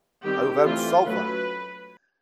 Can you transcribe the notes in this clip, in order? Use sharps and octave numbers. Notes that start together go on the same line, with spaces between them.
D#3 G3 C4 G4
E3 A3 C4 F4
F#3 A3 C#4 B4